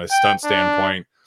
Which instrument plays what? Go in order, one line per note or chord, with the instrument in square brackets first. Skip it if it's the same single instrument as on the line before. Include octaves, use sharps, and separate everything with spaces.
[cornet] G5
D4